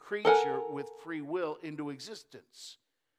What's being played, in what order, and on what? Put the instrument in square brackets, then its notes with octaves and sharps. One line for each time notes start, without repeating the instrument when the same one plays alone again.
[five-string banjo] A4 A#4 F#5 G#5